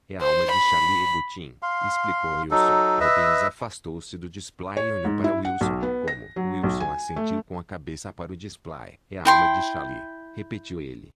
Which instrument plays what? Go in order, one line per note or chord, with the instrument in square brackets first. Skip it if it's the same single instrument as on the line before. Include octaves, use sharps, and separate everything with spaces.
[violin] C5
B5
[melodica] F5 C6
F#3 D#4 A4
B4 D#5 E5 E6
[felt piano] C#5
G#2
E4
F#5
B1
B3
A#6
F#3
B1
G#5
A3
[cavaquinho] E4 G5 C6